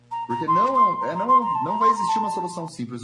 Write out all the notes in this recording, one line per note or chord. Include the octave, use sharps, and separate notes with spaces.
A#5
A#5
C6
C6
A#5
A#5
C6
A#5
A5
A#5
C6
A#5
A5